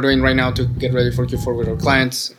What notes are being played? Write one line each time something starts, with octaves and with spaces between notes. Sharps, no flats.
C#2
D#3
G#1
B2
C3
B1
D4
C#4
D#3
D#3